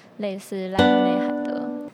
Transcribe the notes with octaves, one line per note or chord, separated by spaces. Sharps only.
B3 D4 F#5